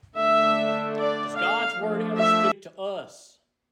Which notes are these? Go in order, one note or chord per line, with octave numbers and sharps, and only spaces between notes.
D3 A3 D4 E5
D5
F5
F3 A3 D4
E5